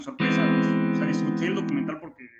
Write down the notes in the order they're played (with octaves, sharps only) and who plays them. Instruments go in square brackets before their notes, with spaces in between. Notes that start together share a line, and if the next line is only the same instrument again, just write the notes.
[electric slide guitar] E3 G#3 B3 C4